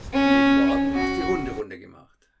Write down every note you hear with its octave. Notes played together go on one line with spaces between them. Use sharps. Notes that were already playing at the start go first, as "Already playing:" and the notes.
C#4
F#4